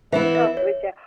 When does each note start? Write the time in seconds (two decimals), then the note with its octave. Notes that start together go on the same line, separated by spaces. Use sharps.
0.12 E3 B3 E4 E5
0.35 E5
0.57 C#5